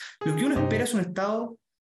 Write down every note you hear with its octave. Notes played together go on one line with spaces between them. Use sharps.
G#4
G2 C3 D#4 G4 C5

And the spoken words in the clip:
lo que uno espera es un Estado